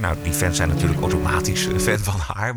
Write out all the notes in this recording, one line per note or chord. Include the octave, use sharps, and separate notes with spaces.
D3
C#3 E3
D3 F#3
D3 F#3